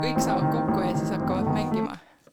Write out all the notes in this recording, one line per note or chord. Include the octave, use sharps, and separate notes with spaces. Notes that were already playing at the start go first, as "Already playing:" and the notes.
Already playing: D#3
A1 C4
D#3
A1
D#3
F#1 C4
B3
A3
D#3 B3
A3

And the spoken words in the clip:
kõik saavad kokku ja siis hakkavad mängima.